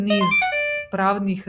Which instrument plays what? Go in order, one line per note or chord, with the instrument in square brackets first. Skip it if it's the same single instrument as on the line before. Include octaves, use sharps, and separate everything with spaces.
[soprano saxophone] D#5
C6
D6
F#5
D5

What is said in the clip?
niz pravnih,